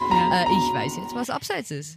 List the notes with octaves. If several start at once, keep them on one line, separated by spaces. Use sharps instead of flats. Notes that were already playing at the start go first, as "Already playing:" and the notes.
Already playing: B5 C6
A#5
A#5